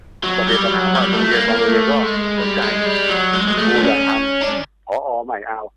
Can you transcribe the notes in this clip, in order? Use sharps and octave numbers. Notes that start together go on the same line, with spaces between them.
F#3
G3
F#3
G3
A3
A#3
A#3
A3
G#3
G3
G#3
G3
F#3
G#3
G#3
A3
D4
C#4
D4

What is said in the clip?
ประเด็นปัญหาว่าโรงเรียนบางโรงเรียนก็สนใจครูอยากทำค่ะพออใหม่เอา